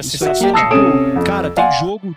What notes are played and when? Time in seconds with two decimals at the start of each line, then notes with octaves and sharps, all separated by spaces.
0.22 F#4 E5
0.40 A#3 G4
0.53 A5 D#6 E6 A#6 C7 C#7
0.71 C3 C#4 A4 D#6 D7 E7
1.16 F2
1.57 D5 F5 F#5 G#5 C6